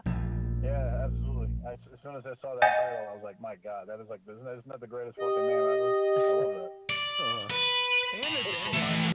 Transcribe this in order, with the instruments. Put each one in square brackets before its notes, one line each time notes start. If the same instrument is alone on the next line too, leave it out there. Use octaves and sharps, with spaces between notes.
[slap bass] A#1 A2 F3
[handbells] D#5 F#5 G#5 G6 A6
[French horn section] G4 [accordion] D#5
[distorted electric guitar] D5
B4
A5 B5
E3 A3